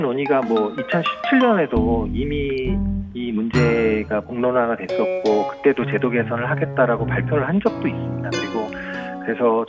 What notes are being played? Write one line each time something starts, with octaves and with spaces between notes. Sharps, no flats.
G#5
A#3
D#6
C5
D#5
D6
F5
C6
D#1 E2 B3
F1 C#3 G3
E2 D3 F6
F#3
C#3 G#4
C#3
A2
C#3
B1 C3
F2 B2 E3 C#4 D#4 E4
F#3 D4 F4 B4
B3